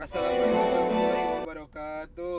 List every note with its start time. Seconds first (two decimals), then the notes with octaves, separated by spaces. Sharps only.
0.13 C4 F#4 B4 D5
0.32 B3
0.42 A3
0.51 F#3 C4 F#4 A4
0.88 A3 B3 F#4 B4 D5 A5
1.26 B3